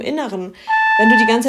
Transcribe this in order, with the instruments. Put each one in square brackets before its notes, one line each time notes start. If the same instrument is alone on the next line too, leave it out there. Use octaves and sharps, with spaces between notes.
[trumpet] A5